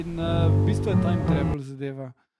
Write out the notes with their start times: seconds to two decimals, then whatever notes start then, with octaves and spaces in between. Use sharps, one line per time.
0.20 G1
0.88 A2 F#3
1.22 D#2 E3